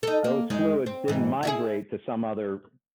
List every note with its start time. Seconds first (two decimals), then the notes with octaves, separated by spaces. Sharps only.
0.03 D#4 A4
0.24 A#3
0.50 F#2 G#3 D#4
0.86 C4
1.08 G#2 E3
1.43 E4 F#4 G#4